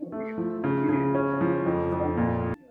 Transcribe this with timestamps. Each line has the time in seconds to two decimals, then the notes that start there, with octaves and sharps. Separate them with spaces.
0.12 A3
0.38 F3
0.64 C#3
0.89 C#3
1.15 C#4
1.41 F3
1.66 F2
1.92 F2
2.17 A#2